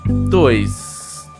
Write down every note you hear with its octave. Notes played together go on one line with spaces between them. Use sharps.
G1 B3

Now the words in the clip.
dois.